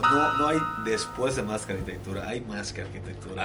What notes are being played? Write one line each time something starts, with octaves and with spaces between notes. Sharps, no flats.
A#5 D#6 E6 F#6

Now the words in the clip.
No, no hay después de Más que Arquitectura, hay Más que Arquitectura.